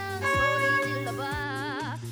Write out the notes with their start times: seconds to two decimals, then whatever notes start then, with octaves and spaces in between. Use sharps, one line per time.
0.22 C#5